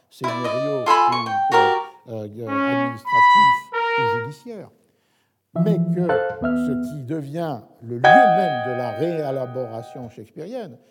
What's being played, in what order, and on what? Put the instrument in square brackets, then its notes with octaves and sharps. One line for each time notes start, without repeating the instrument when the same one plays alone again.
[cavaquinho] E4 D5
D5 D#5
F4 A4 G#5 B5
C#6
G5
F#4 G4 A#4 D5
[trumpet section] C#4
B5
A#4
[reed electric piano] E3 F3 E5
A4 C5 F5 A5 F#6
D#2 B3 E5 F6
[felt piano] D#5 F#5 G5 G#6